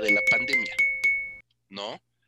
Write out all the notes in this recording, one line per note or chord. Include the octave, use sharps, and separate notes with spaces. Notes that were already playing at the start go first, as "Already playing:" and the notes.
Already playing: C5
C#7
C#7
C7
C#7
C#7